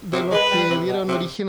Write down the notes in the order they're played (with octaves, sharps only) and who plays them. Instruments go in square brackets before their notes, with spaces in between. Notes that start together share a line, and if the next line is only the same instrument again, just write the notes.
[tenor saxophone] C3
[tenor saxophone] G#3 [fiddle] B4
[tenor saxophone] G3
C3
B2
C3